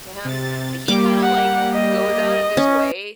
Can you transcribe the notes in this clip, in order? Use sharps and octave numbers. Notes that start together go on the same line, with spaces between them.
C3 A6
G3 A#3 G4 D6
F#5
D#5
C#4